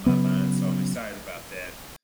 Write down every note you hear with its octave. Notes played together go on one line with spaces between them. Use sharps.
C#3 F#3 B3